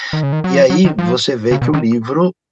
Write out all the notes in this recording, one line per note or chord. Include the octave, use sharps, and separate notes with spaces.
D#3
C#3
D#3
F#3
F3
F#3
D#3
F3
C#3
B2
D#3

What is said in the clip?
E aí você vê que o livro